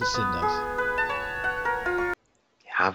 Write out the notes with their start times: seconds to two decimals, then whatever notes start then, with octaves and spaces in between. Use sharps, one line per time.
0.01 B4
0.14 B3
0.42 G#4
0.78 B4
0.98 A5
1.09 C#5
1.44 F#5
1.65 A#4
1.86 F4
1.98 C#6